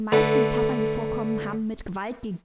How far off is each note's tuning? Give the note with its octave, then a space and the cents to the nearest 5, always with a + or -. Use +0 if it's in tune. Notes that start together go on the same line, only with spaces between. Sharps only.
D3 +0 A3 -15 B4 +0